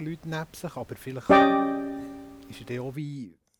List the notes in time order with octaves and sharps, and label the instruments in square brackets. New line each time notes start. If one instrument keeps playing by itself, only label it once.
[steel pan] C#4 G4 D5 D#5 G5 D6